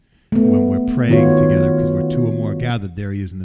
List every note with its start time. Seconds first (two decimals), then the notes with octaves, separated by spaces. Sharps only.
0.32 A3 B3
1.09 D#3 B3 F4 F#4 C#5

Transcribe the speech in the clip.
when we're praying together, because we're two or more gathered, there He is in the